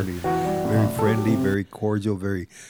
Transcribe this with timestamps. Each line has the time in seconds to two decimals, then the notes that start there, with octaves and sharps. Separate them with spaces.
0.24 E3 F#4
0.45 G3
0.65 A2
0.86 A2
0.99 A4
1.06 F#3 G4
1.28 C3